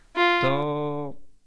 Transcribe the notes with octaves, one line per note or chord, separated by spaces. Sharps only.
F4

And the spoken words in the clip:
to